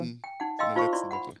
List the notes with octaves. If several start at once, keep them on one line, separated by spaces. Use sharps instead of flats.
G5
D#4 F#5
D#5 F5 G5 C6 E6
D#4 F4 C5 F5 B5 C#6
E4 D5 C6
F#5 B5